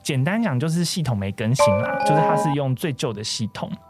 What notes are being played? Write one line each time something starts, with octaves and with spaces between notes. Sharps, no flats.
D5 A5 C6 D6 D7
C5
C#4 F#6
G#3 C#4 C#5 G#5
B5 G6
A#3